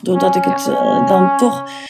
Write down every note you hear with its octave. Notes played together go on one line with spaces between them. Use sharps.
C#4
C#4